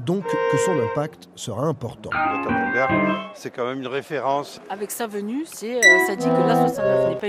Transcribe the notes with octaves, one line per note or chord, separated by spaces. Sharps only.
A#4 C5
D#4 G5 D#6 F6
C#4 F4 G#4 A5
A#3 C#4 B4 G5
G4 C5
D3 G3 D#4 E4 C5
E5 C6 C#6
E4 F#4 B6
E3 B3 C4
C3 G#3 C#5